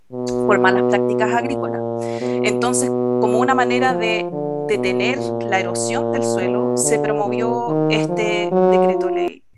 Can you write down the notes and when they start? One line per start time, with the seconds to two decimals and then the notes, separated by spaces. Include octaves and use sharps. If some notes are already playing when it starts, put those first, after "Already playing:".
0.13 B2
1.38 A#2
2.21 B2
3.48 B2
3.89 F3
4.32 D3
4.73 B2
5.15 A#2
6.41 B2
6.84 D3
7.25 B2
7.68 D#3
8.09 F3
8.52 F#3
8.93 F4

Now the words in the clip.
por malas prácticas agrícolas. Entonces, como una manera de detener la erosión del suelo, se promovió este decreto ley